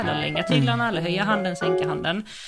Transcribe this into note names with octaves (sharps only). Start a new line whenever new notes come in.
A2 F#5 G#6
C7
E5
E3
C#5 F5
F#4 G#4 C#5 F5 D6 F#6